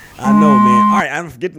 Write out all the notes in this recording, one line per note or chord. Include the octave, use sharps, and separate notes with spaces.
G#3 C6